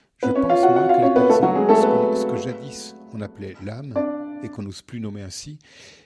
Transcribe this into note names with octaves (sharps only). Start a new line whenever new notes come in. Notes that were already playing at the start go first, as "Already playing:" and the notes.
B3 B4
C#4 C#5
F4 F5
F#4 F#5
F#4 F#5
F4 F5
C#4 C#5
B3 B4
A3 A4
F#3 F#4
G#3 G#4
A3 A4
B3 B4
D4 D5